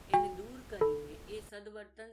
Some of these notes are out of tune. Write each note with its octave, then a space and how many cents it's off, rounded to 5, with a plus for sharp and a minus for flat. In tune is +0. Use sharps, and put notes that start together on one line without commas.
F#4 +0 G5 +45
A4 +0 B5 +0